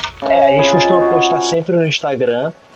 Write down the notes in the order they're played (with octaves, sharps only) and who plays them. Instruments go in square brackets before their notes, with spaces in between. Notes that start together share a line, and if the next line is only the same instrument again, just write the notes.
[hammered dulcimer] C#3
C3 F4 G#4 B5
D#4 F4
F#4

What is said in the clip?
é, a gente costuma postar sempre no Instagram,